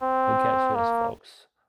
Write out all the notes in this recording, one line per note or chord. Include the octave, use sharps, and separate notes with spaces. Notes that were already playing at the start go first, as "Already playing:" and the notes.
Already playing: C4
A#3